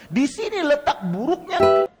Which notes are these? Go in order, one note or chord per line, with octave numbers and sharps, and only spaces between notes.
G4 B4 E5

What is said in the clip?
Di sini letak buruknya ke